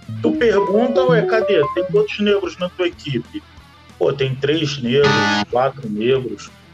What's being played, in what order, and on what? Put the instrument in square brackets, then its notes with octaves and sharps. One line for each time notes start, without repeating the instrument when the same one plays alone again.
[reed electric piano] A2
D#4
C#2
B5
C#5
F#4
E3
F#4
D5
C6
C#5
E3
[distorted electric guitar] G#2 G#4 [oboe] D4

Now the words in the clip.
tu pergunta, ué, cadê? Tem quantos negros na tua equipe? pô, tem três negros, quatro negros.